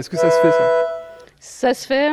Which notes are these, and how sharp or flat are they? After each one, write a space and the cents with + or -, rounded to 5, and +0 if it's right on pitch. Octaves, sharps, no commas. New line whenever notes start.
B4 +0 E5 +0